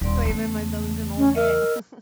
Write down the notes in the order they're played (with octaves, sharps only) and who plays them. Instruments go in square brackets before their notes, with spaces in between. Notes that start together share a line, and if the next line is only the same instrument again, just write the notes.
[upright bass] D#1 [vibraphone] G3 D5 C6
[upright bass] E2 C#3 [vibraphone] A3
[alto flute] C#4
[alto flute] A#4 [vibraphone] D#5 E6